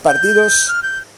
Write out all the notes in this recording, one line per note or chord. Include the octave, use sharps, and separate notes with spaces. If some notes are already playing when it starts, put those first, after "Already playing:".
G6
F6
G6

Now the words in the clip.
partidos.